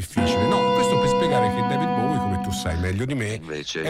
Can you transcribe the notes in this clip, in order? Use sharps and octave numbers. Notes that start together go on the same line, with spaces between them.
C2 A#2 B4 F5
B3